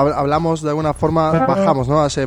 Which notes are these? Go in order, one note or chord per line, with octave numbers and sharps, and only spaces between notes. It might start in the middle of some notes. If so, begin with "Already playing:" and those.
E3
C4
F3
G3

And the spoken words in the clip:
hab- hablamos de alguna forma, bajamos, ¿no? A ese